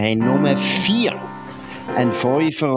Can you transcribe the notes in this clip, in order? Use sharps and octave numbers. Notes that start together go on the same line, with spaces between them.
C3 G3 D4 F4
C3 A3 C4 F4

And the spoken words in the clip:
haben nur vier ein Fünfer